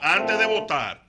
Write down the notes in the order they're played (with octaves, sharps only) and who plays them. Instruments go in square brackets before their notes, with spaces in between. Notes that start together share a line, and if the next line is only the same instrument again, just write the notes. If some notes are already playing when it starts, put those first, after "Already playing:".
[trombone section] A#1 A#2 F3 A3 C4